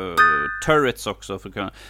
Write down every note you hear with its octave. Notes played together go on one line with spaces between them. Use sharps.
D#6 F#6 G6 A6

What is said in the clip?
turrets också för, kunna,